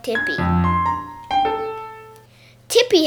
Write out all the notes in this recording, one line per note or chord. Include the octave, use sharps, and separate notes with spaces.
G#6
F2
C6
A#5
G5
A4